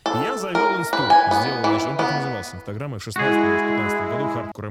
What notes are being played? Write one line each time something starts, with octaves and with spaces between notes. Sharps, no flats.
A4
A#4
B4
G#5
B3
E3
B3
G#3 E4 F#4 G#4